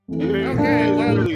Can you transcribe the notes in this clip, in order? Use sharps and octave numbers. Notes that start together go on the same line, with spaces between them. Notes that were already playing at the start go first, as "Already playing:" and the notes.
F2 E3 A3
A#2 F3 A#3 D4
A2 F3 A#3